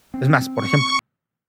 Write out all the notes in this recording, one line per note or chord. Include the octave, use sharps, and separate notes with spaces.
C4
C#6